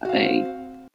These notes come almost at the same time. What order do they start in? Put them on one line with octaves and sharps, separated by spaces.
F#4 F5 C4